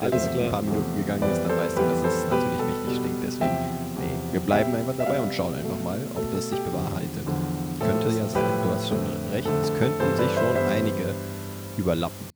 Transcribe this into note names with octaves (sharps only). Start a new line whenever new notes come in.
E2 C3 F3 A3 C5 E5
E2 C3 F3 A3
F2 E3 G3 B3 B4 D5
A4 C5
F2 E3 G3 B3 G4 B4
A4 C5
B2 G3 B3 G4 B4
A4
B2 G3 B3
E2 C3 F3 E5 G5
E2 C3 F3
C3 G3 B3 E5 G5
E5
C3 G3 B3 D5 F5
B2 A3
B2 A3 A4
A4
G4
E2 D3 F3
E2 D3 F3
A2 F3 A3 A4
A2 F3 A3 G4 B4
F2 D3 A3
F2 D3 A3 A4
A4
A4
G2 E3 B3 A4 C5
B4 D5
C5 E5
G2 E3 B3 C5 E5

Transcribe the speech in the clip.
der Alles vielleicht klar. ein paar Minuten gegangen ist, dann weißt du, dass es natürlich mächtig stinkt. Deswegen, nee, wir bleiben einfach dabei und schauen einfach mal, ob es sich bewahrheitet. Könnte ist ja es. sein. Du hast schon recht. Es könnten sich schon einige überlappen,